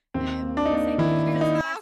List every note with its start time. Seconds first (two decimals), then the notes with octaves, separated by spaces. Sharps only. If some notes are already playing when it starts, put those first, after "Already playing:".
0.14 D#2 C4
0.42 A#3
0.57 D4
0.65 D#4
0.71 A#3 D4
0.98 D#3 E4
1.27 A#3
1.41 D#4